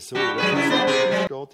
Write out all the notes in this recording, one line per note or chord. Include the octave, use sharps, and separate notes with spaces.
G2 F#4 G4
F#3 G#4 B4
C#3 E4
B3 D4 C5
C3 C4 G#4
F#3 G#3